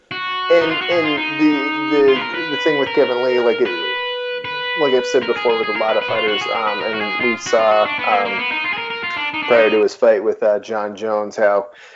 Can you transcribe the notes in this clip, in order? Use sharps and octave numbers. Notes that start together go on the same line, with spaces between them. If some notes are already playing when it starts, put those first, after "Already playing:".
F#4
D#4
F4
F#4
G#4
F4
D#4
F4
B4
A#4
B4
A#4
B4
B4
A#4
G#4
G#4
G#4
A#4
B4
B4
F#4
F4
F#4
G#4
A#4
B4
A#4
F#4
G#4
F4
F#4
F4
F#4
D4
B3
A#3
A#3
B3
D#4
F4
G#4
A#4
A#4
F4
D4
D#4
D4
D#4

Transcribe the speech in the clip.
And and the the the thing with Kevin Lee, like it, like I've said before, with a lot of fighters, um, and we saw um, prior to his fight with uh, Jon Jones how